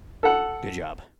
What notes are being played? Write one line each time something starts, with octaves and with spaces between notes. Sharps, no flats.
A4 F#5